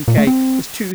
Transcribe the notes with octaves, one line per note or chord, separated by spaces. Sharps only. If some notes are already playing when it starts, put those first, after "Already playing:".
A#2
A3
C4